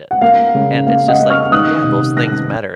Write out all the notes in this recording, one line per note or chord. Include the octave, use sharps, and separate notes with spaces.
F#5
A#3 F5
C#3
A#3 F5
D#5 F#5
A#3
C#6 F6
D#3 D#6 F#6
C3
D#3 F#6 A#6